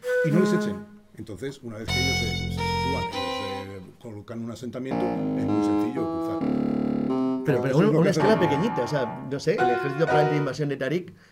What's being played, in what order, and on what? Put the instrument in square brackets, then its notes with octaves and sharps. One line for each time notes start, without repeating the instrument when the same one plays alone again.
[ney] B4
G#3
[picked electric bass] F1 [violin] F#5
[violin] A#4
C4 B4
[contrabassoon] A#1
G#1
G#2
E3
D1
C3
B2
[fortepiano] D#2 C3 D4
F4 F#4 F#5 F#6
F#4 A#4 B4 D#5 F#5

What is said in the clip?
y no les echen. Entonces, una vez que ellos se, se sitúan, ellos eh, colocan un asentamiento, es muy sencillo cruzar. Pero, Pero pero eso es una, una escala pequeñita. O sea, no sé, el ejército probablemente de invasión de Tarik,